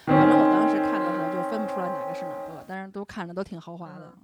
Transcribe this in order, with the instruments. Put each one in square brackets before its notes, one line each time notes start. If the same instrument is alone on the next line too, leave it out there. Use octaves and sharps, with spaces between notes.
[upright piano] D#3 C4 C#4